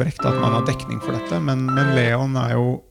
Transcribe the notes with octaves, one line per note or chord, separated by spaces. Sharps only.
C3 G3 D4 C5 E5 E6
D6
C6
D6
G3 E4 C5
E6
E3 C4 A4 E5 G6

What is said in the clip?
korrekt, at man har dekning for dette, men, men Leon er jo